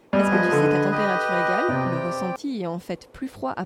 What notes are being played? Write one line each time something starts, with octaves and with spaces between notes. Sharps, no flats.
G3 G#4 B4 D#5 G#5
F3
D3
G4 B4 D#5
C3 C4 G4 D5 G5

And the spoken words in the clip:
est-ce que tu sais qu'à température égale, le ressenti est en fait plus froid à